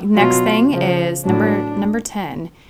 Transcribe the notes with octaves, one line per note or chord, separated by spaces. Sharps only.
B2 F#3 F4
C#3 F3
A2 F#3 D4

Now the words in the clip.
next thing is number number ten,